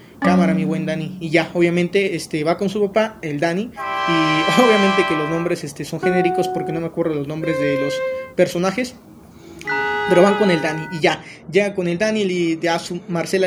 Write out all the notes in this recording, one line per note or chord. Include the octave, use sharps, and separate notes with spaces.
F#3 C#4
E4 G4 D5 E5 G5 C6
F#4
C5
G#4 A#5 F#6 B6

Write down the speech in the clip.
Cámara, mi buen Dani. Y ya, obviamente, este, va con su papá, el Dani. Y obviamente que los nombres este, son genéricos porque no me acuerdo los nombres de los personajes. Pero van con el Dani y ya, ya con el Dani y ya su Marcela